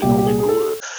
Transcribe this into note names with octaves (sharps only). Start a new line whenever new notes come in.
C2 A#2 G4
G4
G#4
G#4
A4